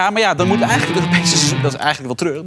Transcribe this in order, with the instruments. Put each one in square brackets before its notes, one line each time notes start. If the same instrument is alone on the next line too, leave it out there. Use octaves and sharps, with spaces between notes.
[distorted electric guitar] A#2
D3
E3
F3
F3
E3
D3
C3